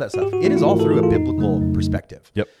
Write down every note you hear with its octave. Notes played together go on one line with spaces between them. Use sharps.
F#4
G#2 G4
F#4
E3 A3 E4
F4
G#2 A#4
A4
E3 A3 G#4
F4
F2 D#4
C#3 F#3 A3
F2